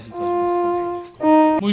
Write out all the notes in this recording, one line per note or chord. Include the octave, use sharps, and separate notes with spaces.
F4
D#4